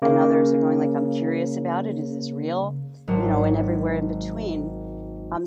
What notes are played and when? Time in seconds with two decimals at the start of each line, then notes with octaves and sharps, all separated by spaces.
0.02 C#3 A#3
3.08 G#1 F#3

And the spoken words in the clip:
and others are going like, I'm curious about it. Is this real? You know, and everywhere in between. Um,